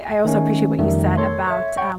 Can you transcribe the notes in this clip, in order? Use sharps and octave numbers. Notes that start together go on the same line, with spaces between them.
D#3 G#3 A3 C#4
F2 D#3 G3 A3
A4 C#5 C6
C#5 E5
F#5 G5 C#6